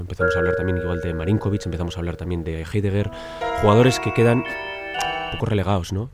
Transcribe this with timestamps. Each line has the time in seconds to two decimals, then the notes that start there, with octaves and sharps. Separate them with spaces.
0.19 A#4 C#5 F6 F#6 G#6
2.97 B3 E4
3.41 G3 E4 A#4 F5
3.80 E4 F#4 C#7 D7 E7
4.45 G3 A6 C#7 G7
4.94 D#3 E3 F#5 G5 C#7 F7 F#7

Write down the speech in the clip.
Empezamos a hablar también igual de Marinkovic, empezamos a hablar también de Heidegger, jugadores que quedan poco relegados, ¿no?